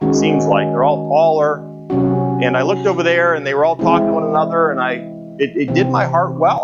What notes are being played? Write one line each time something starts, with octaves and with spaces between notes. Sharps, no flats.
D#3 G#3 C#4 F#4
C3 F#3 C#4 F#4
E3 G#3 C4 E4
C3 E3 C4